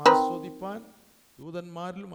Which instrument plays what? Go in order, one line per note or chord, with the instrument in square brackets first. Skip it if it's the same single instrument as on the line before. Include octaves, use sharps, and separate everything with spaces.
[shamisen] D#3 C4 B4